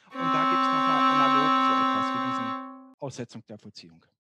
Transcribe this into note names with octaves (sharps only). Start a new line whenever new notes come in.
C4 C#5